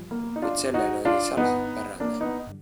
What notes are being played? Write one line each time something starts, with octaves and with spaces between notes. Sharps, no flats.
A#3
D#4
D4 F4
D#4 F#4
D4 F4
B3 D#4
A#3 D4
B3 D#4